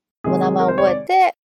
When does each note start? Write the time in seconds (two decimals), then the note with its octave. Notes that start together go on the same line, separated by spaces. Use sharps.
0.24 C3 D#3 G#3 G#4
0.42 G#4
0.60 A#4
0.68 C5
0.78 C#5
0.87 D5